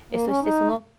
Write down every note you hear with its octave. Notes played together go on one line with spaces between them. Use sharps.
A#3
C#4
D#4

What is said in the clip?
そしてその